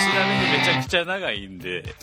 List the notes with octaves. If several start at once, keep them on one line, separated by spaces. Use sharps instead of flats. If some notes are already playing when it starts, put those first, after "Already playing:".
Already playing: G3
C3
F#3 C4
D4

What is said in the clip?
ちなみにめちゃくちゃ長いんで。